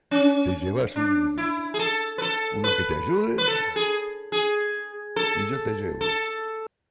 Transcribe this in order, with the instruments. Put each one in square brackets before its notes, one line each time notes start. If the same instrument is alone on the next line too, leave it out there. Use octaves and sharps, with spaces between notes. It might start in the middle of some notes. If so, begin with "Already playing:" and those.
[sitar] C#4
D4
E4
G#4
A4
B4
A4
B4
B4
A4
G#4
G#4
A4
A4